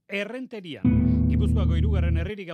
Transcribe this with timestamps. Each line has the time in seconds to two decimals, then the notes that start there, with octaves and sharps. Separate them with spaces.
0.85 D#1 D#2 A2 B3